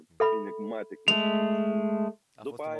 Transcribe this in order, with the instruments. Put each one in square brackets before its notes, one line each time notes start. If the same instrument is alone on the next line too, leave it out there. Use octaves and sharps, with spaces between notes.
[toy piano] A4 E5 B5
[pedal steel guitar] G#3 A3 [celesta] F7